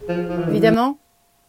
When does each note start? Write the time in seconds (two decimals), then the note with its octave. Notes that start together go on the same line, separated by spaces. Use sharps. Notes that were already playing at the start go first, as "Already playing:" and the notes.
Already playing: G#4
0.09 F3
0.28 F3 E4
0.38 E3
0.48 D3
0.57 E3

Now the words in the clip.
Évidemment.